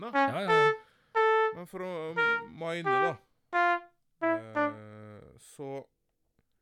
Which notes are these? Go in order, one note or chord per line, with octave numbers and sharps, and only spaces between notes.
C#4
A4
A4
A#4
G4
F4
E4
D4